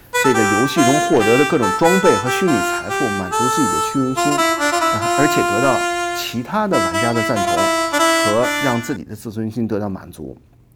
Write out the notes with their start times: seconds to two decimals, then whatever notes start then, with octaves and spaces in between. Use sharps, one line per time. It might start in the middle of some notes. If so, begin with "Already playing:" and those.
0.14 B4
0.24 A4
0.34 G4
0.77 F4
1.19 G4
1.62 A4
1.84 B4
2.04 A4
2.26 G4
2.47 F4
2.89 G4
3.32 A4
4.17 F4
4.31 F4
4.38 E4
4.59 D4
4.72 F4
4.81 E4
5.02 F4
6.73 E4
6.93 E4
7.14 E4
7.36 F4
7.47 F4
7.57 E4
7.93 D4
7.99 E4
8.42 D4